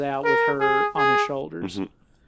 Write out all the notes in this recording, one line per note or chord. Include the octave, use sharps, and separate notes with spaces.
A#4
G#4
G#4